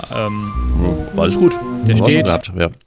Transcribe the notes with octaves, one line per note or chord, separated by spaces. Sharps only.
C6
D6
B1
D#3
F#5
G3
F4
B2
A2
B3
D#5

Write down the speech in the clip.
Ähm, Alles gut. Der Haben auch schon steht. gehabt, ja.